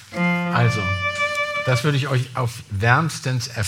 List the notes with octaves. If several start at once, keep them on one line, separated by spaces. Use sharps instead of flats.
F3
D5